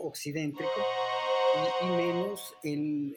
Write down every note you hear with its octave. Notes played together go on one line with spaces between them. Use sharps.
C5 D#5 F#5 A#5 C#6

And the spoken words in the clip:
occidentrico y, menos en,